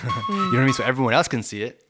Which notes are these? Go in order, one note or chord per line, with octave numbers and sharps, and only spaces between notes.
C#6
C#6
E6
C#6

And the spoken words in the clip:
you know what I mean? So everyone else can see it.